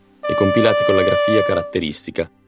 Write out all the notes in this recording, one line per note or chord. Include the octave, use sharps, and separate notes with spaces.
D5